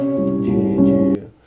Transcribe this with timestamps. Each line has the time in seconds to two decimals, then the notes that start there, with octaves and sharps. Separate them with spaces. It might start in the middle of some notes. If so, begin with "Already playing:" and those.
Already playing: C3 C#4 C#5
0.17 C2
0.47 C2
0.78 C2 C#4 C#5